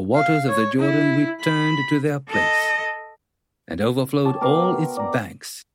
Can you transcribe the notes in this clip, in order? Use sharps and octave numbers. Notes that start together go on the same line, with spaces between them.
F5
C#5
E4
B5
A4 D#5
C#5 G5 A5 D6
B2 A#4 C6 D6
D5 A#5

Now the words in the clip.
waters of the Jordan returned to their place, and overflowed all its banks